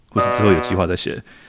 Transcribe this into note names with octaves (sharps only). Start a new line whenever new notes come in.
B2 D5 D#6